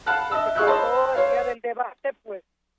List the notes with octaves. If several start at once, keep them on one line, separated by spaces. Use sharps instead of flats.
F5 F#5 A5 B5 F6 F#6
D#5 E5 A5 E6
G#4 F5 C#6 E6 F#6 G6
C5 D#5 A5 B5 C6
C5 C#5 F5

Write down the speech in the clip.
lo que pasó el día del debate, pues